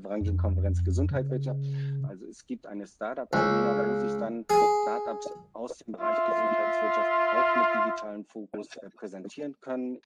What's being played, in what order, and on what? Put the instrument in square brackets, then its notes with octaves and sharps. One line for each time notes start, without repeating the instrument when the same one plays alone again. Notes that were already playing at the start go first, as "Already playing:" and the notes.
[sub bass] F2
C#3
[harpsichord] C#2
G#4
[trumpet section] F4 E5 C6